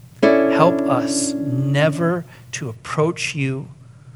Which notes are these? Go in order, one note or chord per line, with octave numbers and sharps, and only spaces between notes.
C#4 D4 E4 A4 D5